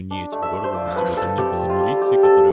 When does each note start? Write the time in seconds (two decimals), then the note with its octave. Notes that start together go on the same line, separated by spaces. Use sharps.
0.11 D4
0.32 A3
0.42 E5
0.53 A3
0.64 C5
0.74 F4 D5
0.96 F3 B4
1.17 F4 A4
1.37 C4 G4
1.59 C4
1.69 F4
1.80 G3
2.01 F4 G4
2.23 C4 A4